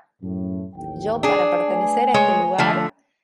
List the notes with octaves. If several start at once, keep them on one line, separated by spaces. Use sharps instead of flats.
F#2 A2
A1 D#2 G5
D4 G#4
A3 B4 G#5
G#3 C#5
D3 F3 A3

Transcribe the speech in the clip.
Yo para pertenecer a este lugar